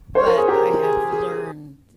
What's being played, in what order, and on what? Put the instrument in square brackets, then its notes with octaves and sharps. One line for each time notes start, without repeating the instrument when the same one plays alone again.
[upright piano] C5 [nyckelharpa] C#5
[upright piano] A#4
G#4
[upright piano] G4 [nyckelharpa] A#4
[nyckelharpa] G#4
G#4